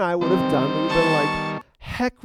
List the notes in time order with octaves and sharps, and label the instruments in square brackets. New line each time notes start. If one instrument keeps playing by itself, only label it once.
[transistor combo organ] D#3 G3 [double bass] E3 C4 [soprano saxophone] C5
[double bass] B3 [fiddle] A5 C#6